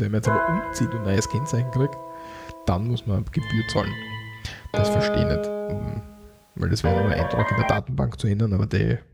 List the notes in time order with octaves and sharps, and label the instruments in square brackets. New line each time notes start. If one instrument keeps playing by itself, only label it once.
[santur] E4 B4 C5
[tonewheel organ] A2 [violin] C6 A6
[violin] B5
[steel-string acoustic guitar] G#3
[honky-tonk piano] A#3 G4 B4 D5
G6
C#5 D5 B5
B5 C6 G6 A#6 C7
A3 G5 G6 D7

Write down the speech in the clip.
Wenn man jetzt aber umzieht und ein neues Kennzeichen kriegt, dann muss man Gebühr zahlen. Das verstehe ich nicht. Hm, weil das wäre nur ein Eintrag in der Datenbank zu ändern, aber der,